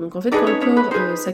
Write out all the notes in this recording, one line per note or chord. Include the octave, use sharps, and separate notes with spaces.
D4 D#4 G#4 B4 D5
C#4 C#5
C#4 C#5
B4
D#4 G#4 B4 C5